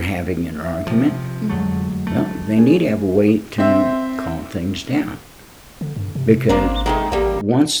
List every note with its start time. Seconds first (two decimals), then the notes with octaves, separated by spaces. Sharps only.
0.65 E5
0.87 C3 F3
1.49 F2 D3 F#3 G#3 A3
2.07 A3
2.57 D4 G#4
3.58 C4 E5
5.81 D3
5.96 G2
6.15 C3
6.49 G#1 A#3 C4 D4
6.86 D#3 G#3 A3
7.12 A1 G3 A#3